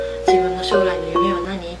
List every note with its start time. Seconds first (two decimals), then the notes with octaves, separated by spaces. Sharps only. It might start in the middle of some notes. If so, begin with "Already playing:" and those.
Already playing: A#4 C#5
0.28 F#4 F#5
0.71 A#4 C#5 C6
1.15 F4 C#6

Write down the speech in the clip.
自分の将来の夢は何？